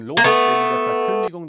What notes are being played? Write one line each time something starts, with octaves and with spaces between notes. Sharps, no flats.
A#3
A3 B3